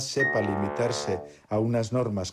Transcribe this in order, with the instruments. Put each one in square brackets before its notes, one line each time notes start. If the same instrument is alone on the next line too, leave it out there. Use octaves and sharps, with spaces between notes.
[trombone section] D2 [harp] A#6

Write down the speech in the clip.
sepa limitarse a unas normas